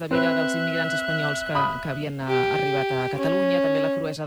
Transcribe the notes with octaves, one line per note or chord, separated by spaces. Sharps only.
C4 B4 E5 F#6
B5 D#6
G4
C#4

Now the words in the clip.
de vida dels immigrants espanyols que, que havien eh, arribat a Catalunya, també la cruesa